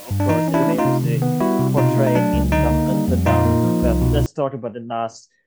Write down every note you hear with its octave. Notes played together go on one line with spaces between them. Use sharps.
G2
D4
E3 D#4
C#4
D4 E4
A3
D#4 F4
C3
D#3
B3
G3 E4 F#4
C3
B2 D#4 F4
A3
D#4
F#3 D4
C#2
D3 D#4
A#3
G3
F2
A#2 D#4 F4
A#3
F3
C2
B2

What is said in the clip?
Of course, they yeah. famously portrayed in the Untergang, but let's talk about the last